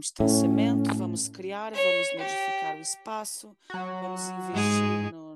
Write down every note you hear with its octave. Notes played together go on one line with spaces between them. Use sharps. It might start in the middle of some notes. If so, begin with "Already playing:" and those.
A2 C#4
C#5
G4
F#3 F#4
G#2 G#3 G#4